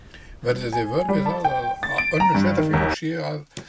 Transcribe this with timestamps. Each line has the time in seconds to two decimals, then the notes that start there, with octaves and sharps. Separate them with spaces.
0.73 G#5
1.09 G3
1.26 A5
1.44 G5
1.83 A6
1.98 D7
2.20 A#5
2.35 G2
2.58 D#3
2.73 D#2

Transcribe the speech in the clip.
Verðið þið vörfið það að önnur sveitarfélag sé að